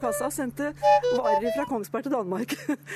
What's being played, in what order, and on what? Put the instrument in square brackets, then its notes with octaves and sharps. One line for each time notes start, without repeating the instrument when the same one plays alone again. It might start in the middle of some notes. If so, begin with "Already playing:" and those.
[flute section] D5
[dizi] D5 [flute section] G#5
[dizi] B4
[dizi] D5 [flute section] A5
[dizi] E5
[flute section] B5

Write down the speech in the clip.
kassa og sendte varer fra Kongsberg til Danmark.